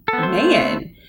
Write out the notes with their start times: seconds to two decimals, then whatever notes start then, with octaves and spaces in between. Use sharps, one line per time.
0.08 A4
0.13 B3
0.18 C4
0.23 C5
0.28 A3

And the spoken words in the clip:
man.